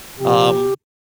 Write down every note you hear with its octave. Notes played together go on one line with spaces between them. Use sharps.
C3 F3 G4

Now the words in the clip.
Um,